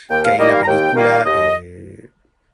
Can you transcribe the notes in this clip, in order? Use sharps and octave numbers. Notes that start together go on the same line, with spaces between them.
D#2 G5
F5
D#3 G3 A#3 D#5
F5
A#5
D#2 G5
D#3 G3 A#3 F5
D#2 D#5